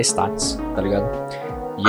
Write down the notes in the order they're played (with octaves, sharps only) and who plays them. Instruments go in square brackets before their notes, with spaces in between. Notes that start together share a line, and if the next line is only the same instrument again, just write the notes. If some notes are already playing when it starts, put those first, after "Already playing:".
Already playing: [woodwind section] C#3
[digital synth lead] A3
A3
[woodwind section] B2 [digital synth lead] C#4
[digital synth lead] D#4
C#4
[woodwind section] B2
C#3
[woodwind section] D#3 [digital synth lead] B3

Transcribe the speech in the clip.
stats, tá ligado? E